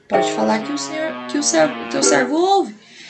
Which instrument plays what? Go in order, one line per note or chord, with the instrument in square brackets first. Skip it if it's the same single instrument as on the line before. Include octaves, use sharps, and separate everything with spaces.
[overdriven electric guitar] D#3 [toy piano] G#4 C5 E5 G5
[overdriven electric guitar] C#3
B2
A#2
B2
A#2
[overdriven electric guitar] B2 [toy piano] D#4 G4 B4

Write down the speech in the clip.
Pode falar que o Senhor, que o, servo, o teu servo ouve.